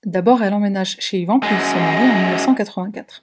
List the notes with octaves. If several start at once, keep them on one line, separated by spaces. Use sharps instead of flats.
F#2 G#3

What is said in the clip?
D'abord, elle emménage chez Yvan, puis ils se marient en 1984.